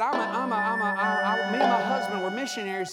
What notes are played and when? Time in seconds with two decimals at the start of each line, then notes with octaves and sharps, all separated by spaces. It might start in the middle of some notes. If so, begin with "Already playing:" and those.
0.13 G3 C4 E4 A6
1.03 F#5
1.61 F5 G5 G#5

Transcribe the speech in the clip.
I'm a, I'm a, I'm a, I, I, me and my husband were missionaries